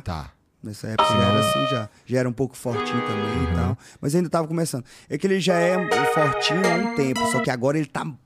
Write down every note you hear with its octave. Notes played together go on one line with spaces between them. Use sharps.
D#5 A#5 E6
D#3 B3 G4 G#4
G#4 D#5
A#4 F#5
A#3 C7
A#3 E5 B5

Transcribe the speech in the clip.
Tá. Nessa época Senão- já era assim, já. Já era um pouco fortinho também e tal. Mas ainda tava começando. É que ele já é fortinho há um tempo, só que agora ele tá